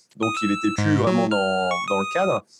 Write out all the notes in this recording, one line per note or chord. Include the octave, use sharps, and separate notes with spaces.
D#6
E6
G#2
F#3
F6
C#6
D#6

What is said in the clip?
donc il n'était plus vraiment dans, dans le cadre.